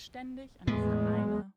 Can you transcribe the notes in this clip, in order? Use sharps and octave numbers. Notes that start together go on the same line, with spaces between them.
E2 A2 G#3 B3